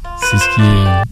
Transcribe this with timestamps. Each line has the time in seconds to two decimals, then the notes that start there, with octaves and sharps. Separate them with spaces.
0.04 F4
0.22 B4
0.31 F4
0.41 C5
0.58 A3 D5
0.86 G4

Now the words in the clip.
c'est ce qui est euh,